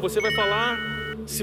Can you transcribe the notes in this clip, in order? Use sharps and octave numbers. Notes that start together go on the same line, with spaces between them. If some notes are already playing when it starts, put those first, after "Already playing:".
C#7
A#6
F#7
E6
F#6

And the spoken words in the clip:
você vai falar. Se